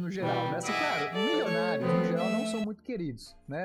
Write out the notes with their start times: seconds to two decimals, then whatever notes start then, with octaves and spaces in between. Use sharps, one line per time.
0.19 B2 E3 G3
0.64 G#4 D#5 E5 F#5 D6
1.13 A4 D5 A5
1.44 A3 C#5
1.80 F3 A3 B3 C4
2.18 A3 E5 E6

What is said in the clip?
no geral, né? Assim, claro, milionários no geral não são muito queridos, né?